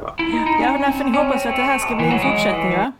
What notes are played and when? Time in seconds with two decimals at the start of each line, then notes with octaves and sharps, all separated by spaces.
0.19 E4
0.32 D#4
0.46 D#4
0.59 C#4
0.86 C4
1.14 C#4
1.32 C4
1.49 A3
1.88 D#3
1.99 E3
2.10 F#3
2.22 G#3
2.49 E3